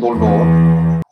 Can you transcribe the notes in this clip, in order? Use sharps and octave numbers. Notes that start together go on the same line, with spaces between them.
E2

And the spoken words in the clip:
dolor